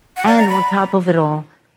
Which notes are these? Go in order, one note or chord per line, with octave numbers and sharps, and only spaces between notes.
F#5
D5
A#5
B5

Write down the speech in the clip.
And on top of it all,